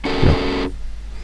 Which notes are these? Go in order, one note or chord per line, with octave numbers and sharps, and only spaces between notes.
C#4 F#4 A4 A#4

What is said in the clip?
ja.